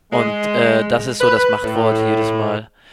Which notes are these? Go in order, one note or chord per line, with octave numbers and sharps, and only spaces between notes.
G#3
B4
A2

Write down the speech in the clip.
Und äh, das ist so das Machtwort jedes Mal.